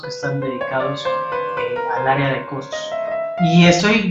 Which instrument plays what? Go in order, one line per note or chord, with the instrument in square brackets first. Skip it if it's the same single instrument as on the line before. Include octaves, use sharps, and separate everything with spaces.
[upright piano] B4
B4
C5
C#5
D5
C5
B4
B4
A#4
C5
C#5
C#5
D#5
E5
D#5
E5
F5
F5